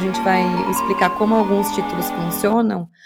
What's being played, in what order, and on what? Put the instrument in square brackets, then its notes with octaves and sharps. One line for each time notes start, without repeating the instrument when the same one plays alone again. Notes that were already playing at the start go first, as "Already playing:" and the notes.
Already playing: [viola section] G3 A#3 C#4 F4
[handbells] A5
A5
A#5
B5
C6
C6
[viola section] G#3 B3 D4
[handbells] A#5
A5
G#5
G5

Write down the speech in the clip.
gente vai explicar como alguns títulos funcionam